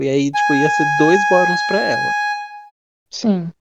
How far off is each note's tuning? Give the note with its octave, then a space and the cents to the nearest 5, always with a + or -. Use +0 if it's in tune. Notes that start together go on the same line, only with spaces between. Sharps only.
G#5 +0